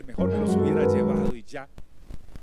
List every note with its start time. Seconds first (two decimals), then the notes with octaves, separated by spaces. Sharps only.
0.18 F#2 A#4
0.33 G#3
0.48 F#2 F#4
0.58 A4
0.63 D#3
0.69 A#4
0.79 F#2 B4
0.94 G#3